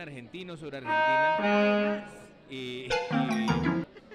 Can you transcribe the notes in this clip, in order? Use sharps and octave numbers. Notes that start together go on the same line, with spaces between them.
D#4
G#3
A#4 B4 F5 G#5 A5
D#3 A#3 C4
A3 G5 A#6
D#2 D3 E3 B3 A#4 A#5
F3 C#4 E4 E5